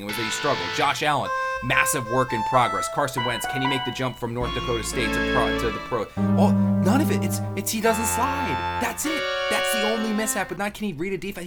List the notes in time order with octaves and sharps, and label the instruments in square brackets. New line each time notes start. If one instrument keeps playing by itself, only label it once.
[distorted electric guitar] A4 B4
[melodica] C5
C5
C5
A5
E5
[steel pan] B5
F#5
B5
[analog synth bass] A1 [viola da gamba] F3 F4 [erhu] C#6
[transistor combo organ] A3 C#4 [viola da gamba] D#4 A4 C5 [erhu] G#6
[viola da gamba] E4 [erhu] D5
[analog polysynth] G#2 G3
[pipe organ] F2 A5
F#4 C#5 D5 F6
C4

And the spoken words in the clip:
It was that he struggled. Josh Allen, massive work in progress. Carson Wentz, can he make the jump from North Dakota State to pro to the pro? Oh, none of it. It's it's he doesn't slide. That's it. That's the only mishap. But not can he read a defense?